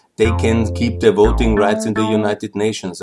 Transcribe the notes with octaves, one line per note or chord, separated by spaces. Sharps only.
F2
A1
A3
A3